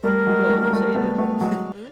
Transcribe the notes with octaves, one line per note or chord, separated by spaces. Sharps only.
G3 A3 A#4
F#3 G#3
G3 A3
A#3
G3 A3
A3 B3
A3 B3
F#3 G#3